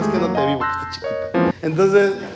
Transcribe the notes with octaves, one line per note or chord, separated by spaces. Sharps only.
G#3 A3 G4 G#4
F#3 A#3
D#5 F5 G#5 C6
A5 C6 E6 F#6 G6 A#6
A#4 C#5 D#5
E3 F3 G#3 A#3 C4 C#4